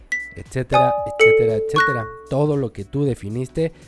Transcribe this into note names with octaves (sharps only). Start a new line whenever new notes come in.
B6
D5 G#5 D#6
A4 C#7
C#6 F#6 A#6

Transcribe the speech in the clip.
etcétera, etcétera, etcétera. Todo lo que tú definiste